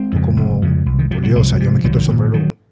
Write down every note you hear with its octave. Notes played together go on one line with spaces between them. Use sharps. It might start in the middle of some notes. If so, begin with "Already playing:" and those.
Already playing: G#3 C4
F2 C#3
F1
F2 C#3
C2
D#3
C3 F3
F#3
C2 F3 G#3
C3
C2 D#3 F#3
A#2
D#3 F#3